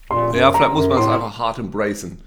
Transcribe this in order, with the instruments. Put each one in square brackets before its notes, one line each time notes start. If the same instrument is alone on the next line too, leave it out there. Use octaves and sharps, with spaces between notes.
[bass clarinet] A#2 [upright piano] C6
[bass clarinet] F#2
[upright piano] A#5
[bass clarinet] F#2
[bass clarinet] A2 [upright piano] C6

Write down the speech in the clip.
Ja, vielleicht muss man es einfach hart embracen.